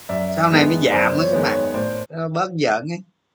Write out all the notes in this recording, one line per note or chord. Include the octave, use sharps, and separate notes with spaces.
F#2 D5 E5
D#3 G#3 B3
F#2 C5 D5
C#5
D#3 G#3 B3
C#5
A2 C5 D5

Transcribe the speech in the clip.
sau này mới giảm đó các bạn đó, bớt giỡn ấy